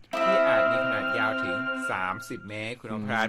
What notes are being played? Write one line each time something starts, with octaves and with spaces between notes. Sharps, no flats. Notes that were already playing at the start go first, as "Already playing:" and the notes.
C4 E4 D#5 E5 F6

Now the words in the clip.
ที่อาจมีขนาดยาวถึง 30 เมตร คุณอภรัต